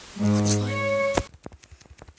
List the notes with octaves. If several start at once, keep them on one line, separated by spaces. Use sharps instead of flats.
G#2
C#5